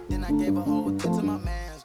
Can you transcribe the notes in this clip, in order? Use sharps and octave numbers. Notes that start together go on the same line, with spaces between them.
G2
D3 A3 D4
G2
D3 A3 D4
G2
F3 A3 C4
G2